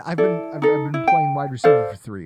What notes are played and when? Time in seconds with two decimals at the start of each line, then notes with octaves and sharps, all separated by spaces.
0.18 E4 A4 D5
0.62 D#4 A4
0.94 E4
1.08 G5
1.64 A4 C5 D5 F5